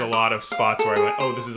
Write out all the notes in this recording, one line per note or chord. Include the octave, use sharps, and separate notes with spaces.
D6
F5
A4
G#4
C5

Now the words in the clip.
a lot of spots where I went, "Oh, this is